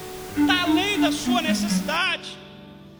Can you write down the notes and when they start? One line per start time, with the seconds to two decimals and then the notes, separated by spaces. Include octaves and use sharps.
0.36 D4
0.65 D#4
0.95 D4
1.25 B3
1.46 G#3
1.69 F#3